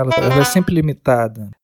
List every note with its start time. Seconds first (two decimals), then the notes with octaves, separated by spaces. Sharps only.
0.11 E4
0.21 G3
0.30 C4
0.40 B3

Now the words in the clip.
ela, ela é sempre limitada.